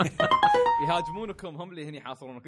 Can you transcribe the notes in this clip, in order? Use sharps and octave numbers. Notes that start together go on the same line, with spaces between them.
D#5
C6
G#5
B4
A#5